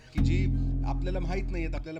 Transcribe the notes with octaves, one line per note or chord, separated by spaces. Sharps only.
F1 C#4